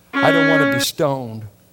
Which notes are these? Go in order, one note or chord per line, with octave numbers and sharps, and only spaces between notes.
C#4